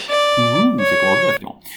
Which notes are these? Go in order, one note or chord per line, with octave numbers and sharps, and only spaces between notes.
D5
C#5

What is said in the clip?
Ouh, ça commence bien, finalement.